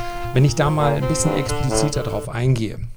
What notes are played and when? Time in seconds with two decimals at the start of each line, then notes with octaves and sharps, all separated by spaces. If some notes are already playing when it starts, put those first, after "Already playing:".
Already playing: F4
0.11 A#2
0.32 A#2
0.55 F3
0.79 A#2 F3
1.02 C4
1.24 G2 D3
1.47 D3
1.70 A2 D3
1.92 D3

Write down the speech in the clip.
wenn ich da mal ein bisschen expliziter drauf eingehe,